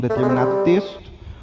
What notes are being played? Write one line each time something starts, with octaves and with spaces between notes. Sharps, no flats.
A3
G3
G#3
C4
G3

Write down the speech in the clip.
determinado texto,